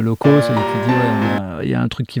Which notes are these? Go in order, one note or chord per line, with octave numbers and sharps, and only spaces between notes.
A#2 D5
G3 A#5
C4 A5
A#2